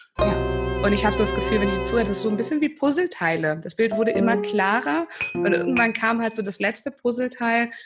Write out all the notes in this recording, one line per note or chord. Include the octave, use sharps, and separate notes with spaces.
B1 C3 F#3 F4 C5 D#5
E5
G3
G#4
D#7
F3
D#7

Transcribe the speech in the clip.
Ja. Und ich habe so das Gefühl, wenn ich dir zuhöre, das ist so ein bisschen wie Puzzleteile. Das Bild wurde immer klarer und irgendwann kam halt so das letzte Puzzleteil,